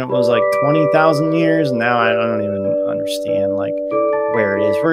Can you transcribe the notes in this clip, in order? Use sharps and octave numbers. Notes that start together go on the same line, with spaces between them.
A5
G4 B4 D5 B5
D5 D6
B6
D6 D7
G4 B4 D5
G4 B4 D5
G4 B4 D5 E6 E7
D4 B4 D5
D4 B4 D5
E4 A4 D5 D6 D7
A5 A6
B5 B6
E4 A4 D5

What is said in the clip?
it was like twenty thousand years, and now I don't even understand like where it is. We're